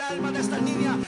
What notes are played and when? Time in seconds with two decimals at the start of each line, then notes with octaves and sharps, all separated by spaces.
0.09 F3
0.18 C3 G3
0.37 C3 G#3
0.57 C3 A#3
0.76 C3 G3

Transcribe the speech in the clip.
alma de esta niña